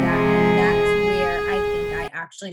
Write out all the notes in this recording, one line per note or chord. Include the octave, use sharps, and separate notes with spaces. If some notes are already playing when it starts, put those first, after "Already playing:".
Already playing: C3 F3 G#3 C4
G#4